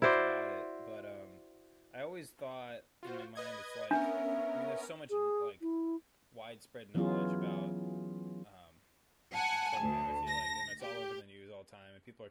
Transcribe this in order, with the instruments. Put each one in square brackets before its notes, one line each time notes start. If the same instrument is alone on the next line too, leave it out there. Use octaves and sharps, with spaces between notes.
[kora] E4 F#4 C5 D5
[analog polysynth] F4 F#4 C5
B4 D#5 G#6
[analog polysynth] B3 C#4 A#4 [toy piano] D4 [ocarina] E5
[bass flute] G#4
E4
[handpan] E3 F#3 B3 C#4 F4 G#4
[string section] F#5 G#5 [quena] A5
[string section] D2
A#6
G4